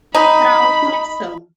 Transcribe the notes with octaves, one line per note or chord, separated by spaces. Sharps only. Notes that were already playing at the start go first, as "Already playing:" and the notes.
D#4 B5